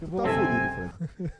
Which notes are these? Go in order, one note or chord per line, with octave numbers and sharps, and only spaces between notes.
F#2 C3 C4 A4 E5 G#5